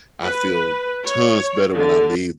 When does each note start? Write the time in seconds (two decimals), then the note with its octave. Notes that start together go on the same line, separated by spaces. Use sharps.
0.24 B4
1.05 C#5
1.74 D3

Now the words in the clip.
i feel tons better when i leave